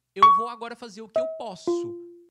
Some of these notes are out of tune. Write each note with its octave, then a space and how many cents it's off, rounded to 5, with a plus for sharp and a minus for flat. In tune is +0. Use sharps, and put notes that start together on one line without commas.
C#6 +20
E5 -45
F4 -15